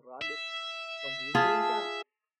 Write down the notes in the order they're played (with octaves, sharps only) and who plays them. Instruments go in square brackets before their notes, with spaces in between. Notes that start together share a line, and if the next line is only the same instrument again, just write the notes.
[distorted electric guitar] E5
[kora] F4 G#4 [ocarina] A5